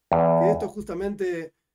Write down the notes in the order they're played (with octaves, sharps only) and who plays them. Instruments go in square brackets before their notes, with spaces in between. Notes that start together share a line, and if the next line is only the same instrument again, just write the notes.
[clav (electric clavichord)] E2